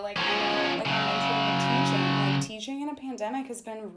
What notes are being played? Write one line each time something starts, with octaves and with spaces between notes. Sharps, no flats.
F3 C#4
C#3 F#3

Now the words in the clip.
like I know, like I mentioned with teaching, like teaching in a pandemic has been